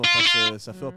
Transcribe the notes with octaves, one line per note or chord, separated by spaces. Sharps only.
F4
E4
F4